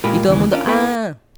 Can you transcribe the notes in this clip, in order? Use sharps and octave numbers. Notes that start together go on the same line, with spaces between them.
A#2 G#3 F4 G4 A#4 B5
D#2 C#3 E3
C#4 D4 F4 A#4
B3 E4 A4 B4 G5 B5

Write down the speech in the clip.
Y todo el mundo, ah,